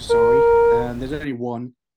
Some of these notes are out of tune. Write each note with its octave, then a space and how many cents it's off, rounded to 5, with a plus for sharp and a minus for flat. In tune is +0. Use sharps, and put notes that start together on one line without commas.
A#4 +5